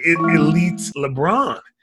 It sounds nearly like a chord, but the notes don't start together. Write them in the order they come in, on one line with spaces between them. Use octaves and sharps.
E3 E4 G#3 A3